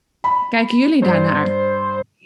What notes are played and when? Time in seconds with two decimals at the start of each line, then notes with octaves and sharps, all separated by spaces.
0.24 B5
1.02 G2 C5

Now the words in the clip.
kijken jullie daarnaar?